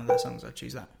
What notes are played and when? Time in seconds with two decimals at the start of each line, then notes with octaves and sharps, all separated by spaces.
0.09 A#4 B4 G5